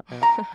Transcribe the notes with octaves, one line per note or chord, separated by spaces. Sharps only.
A#5